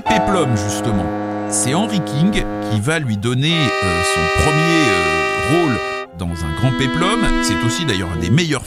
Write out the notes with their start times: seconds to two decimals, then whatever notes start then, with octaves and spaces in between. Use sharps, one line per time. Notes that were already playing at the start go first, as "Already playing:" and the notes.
0.06 G#2 E5 F#5 A5
3.51 G4 D#5
6.32 E4
6.67 B3
8.13 A#2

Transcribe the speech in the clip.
péplums, justement, c'est Henry King qui va lui donner euh, son premier euh, rôle dans un grand péplum. C'est aussi d'ailleurs un des meilleurs